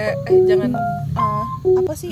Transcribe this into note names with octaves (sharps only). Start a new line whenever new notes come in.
C#5
F#4
B3
F5
E2
C6
F#4